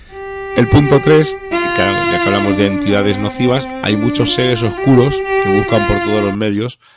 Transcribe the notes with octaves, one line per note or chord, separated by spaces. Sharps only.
G4
F4
D4
C4
C4
D4
F4
G4
G4
F4